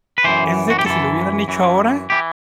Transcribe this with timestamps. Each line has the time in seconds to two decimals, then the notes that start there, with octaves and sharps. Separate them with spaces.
0.18 B4
0.24 F#2 E3 C5
0.70 F#4
0.79 G4
0.86 F#2 E3 A4
1.48 F#2 E3
2.10 E3 G4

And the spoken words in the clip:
es de que si lo hubieran hecho ahora,